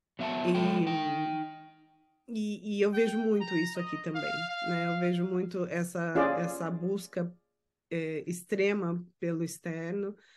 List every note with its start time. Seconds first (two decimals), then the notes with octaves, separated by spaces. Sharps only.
0.19 F#3 B3 E5 F#5 A5
0.55 G#3 A3 A4 G5
0.86 D#4 G5
2.93 G5
3.41 A#5
3.75 D#5
4.13 F5
4.49 F5
6.15 C#4 F4 G#4 D5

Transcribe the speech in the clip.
E, e, e, eu vejo muito isso aqui também, né? Eu vejo muito essa, essa busca é, extrema pelo externo,